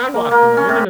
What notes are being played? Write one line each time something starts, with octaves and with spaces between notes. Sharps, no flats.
A#3
A#3
C#4
C3